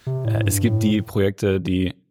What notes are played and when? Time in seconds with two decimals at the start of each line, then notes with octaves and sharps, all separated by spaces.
0.06 C3
0.25 A2
0.45 G2
0.64 A2